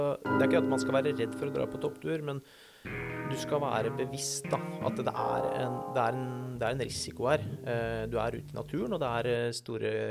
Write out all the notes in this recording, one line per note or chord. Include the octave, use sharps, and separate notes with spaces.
C2 G#2 C4 B5 F6
F1 E2 B2
D#4
C#3
D#3 F3
A2 G3
G#3 A#3 C4 D4
F#1
G1
E2
G#2
C3
A1
G1
F#1
G1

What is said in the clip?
Det er ikke at man skal være redd for å dra på topptur, men du skal være bevisst da, at det er en, det er en, det er en risiko her. Eh, du er ute i naturen, og det er eh, store